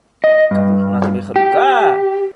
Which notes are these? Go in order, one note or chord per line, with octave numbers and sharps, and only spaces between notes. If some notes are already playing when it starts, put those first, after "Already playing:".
D#5
G2
G4